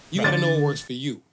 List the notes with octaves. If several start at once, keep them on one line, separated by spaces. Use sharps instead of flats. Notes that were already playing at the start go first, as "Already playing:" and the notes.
D3 A6